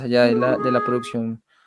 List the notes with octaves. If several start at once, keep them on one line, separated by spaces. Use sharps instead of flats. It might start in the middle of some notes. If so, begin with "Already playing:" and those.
B3
A4
F#4
D#4
G#4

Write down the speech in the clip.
allá de la, de la producción,